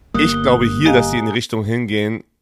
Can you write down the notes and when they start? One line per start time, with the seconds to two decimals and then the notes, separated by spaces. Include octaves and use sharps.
0.14 G1 G3 A#3 D#6 F#6 G7
0.86 G4 D#5 F5 G#5 A#5